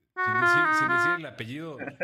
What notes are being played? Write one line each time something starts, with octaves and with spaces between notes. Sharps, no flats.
F#4
F#4
F4
D#4
F4